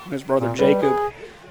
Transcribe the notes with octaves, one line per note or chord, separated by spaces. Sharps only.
A#2
G3 B4
G#4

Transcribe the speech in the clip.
His brother Jacob